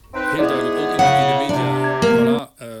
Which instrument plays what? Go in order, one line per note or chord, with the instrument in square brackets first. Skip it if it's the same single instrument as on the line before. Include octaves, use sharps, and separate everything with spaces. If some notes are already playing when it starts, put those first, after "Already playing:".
[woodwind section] C4 D#4 B4
[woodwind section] G#2 B3 G#4 [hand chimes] E4 D5
[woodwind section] C#3 [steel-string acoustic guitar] F#5
[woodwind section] C3 [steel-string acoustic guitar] D4
[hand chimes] G#6
[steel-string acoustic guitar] A#3